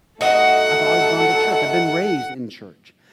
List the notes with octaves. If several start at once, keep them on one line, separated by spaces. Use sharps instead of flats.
G2 A3 D#4 F#4 A4 D#5 F#5